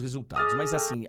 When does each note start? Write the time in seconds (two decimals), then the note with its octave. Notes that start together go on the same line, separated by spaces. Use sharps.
0.36 G#4 D5 D#5 D#6 F6 A6
0.73 A3 E5 G5